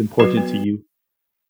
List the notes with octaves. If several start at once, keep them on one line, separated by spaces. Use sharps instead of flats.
F#3 F#4 B4
B3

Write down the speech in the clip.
important to you?